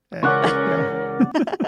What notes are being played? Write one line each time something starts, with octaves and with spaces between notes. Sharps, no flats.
C#2 C#3 E3 C#4 A#4 D5 F#5 C#6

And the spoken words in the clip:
É, creu.